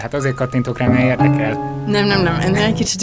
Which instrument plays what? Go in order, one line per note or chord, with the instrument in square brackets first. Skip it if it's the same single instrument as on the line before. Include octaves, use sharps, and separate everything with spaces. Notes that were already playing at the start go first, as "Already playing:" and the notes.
[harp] D#6
[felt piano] A1
[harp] C#3 C7 E7 [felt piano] D4 G#5
[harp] A1